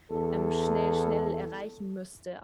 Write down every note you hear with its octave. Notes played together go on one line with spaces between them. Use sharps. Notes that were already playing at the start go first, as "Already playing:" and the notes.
E2 A4